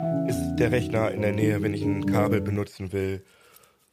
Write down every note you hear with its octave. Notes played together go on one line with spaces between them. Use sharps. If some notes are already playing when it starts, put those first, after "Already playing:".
Already playing: E3 E5 F#5
C#3
E2
D#3
F#2
F#2
G3 A#4 C5
D#3
F#2 G#4
D3 G#4 A#4
G2
A4 B4
G2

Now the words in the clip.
Ist der Rechner in der Nähe, wenn ich ein Kabel benutzen will?